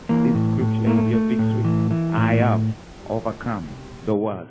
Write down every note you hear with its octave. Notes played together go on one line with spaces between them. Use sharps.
E3 A#3
A2
A2
A3 A#3
A3
A2
E3
E3
A2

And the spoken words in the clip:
This scripture is your victory. I have overcome the world.